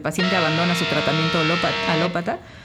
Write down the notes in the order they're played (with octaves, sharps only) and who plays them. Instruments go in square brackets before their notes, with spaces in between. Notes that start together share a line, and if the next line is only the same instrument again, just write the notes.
[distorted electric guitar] A#4 E5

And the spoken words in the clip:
paciente abandona su tratamiento alópata,